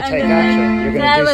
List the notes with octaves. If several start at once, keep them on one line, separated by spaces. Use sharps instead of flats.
A3 F4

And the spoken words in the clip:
I'm take just like- action. you're gonna I do was